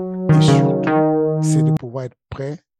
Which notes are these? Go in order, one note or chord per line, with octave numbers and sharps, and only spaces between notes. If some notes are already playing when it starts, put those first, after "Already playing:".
Already playing: F#3
D#3
C#3
D#3